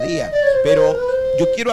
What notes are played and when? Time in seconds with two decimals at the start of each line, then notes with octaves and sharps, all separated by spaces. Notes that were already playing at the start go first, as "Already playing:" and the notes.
Already playing: D#5
0.32 D5
0.43 C#5
0.53 C5
0.64 C#5
0.75 C5
0.88 A#4
0.98 B4
1.09 C5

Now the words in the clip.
día. Pero yo quiero